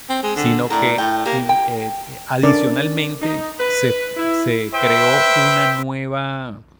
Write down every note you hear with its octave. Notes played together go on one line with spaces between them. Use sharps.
C4
G#3
D3
A2 A#4 D5
A2 G5
A#3 G4
G5
C#4 D4 A4 A#4 D5
D#4
B4
E4
B4 C5 E5 G5